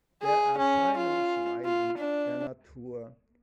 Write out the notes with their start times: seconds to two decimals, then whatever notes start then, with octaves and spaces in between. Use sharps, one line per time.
0.23 G#4
0.58 C#4
0.97 F4
1.65 F4
1.98 D4